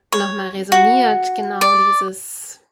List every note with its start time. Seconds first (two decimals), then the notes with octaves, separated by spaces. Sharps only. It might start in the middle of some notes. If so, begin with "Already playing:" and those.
0.12 C#5
0.72 F#4
1.61 D5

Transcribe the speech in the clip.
nochmal resoniert, genau dieses,